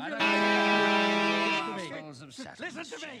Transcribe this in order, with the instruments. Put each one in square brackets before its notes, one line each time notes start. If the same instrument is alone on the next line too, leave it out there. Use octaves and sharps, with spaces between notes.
[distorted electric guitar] G3 [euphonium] G#3 [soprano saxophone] E4